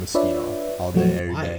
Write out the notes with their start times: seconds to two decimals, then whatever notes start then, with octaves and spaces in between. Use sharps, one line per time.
0.14 D4 F4 B4 C#5 D5 E5
0.94 A#2 F3 F#3 A3 F#4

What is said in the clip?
mosquito all day, every day.